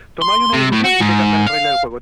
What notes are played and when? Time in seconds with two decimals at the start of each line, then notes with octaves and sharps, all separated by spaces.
0.22 C6
0.53 C3
0.72 A2
0.84 F#4
1.00 G#2
1.47 F5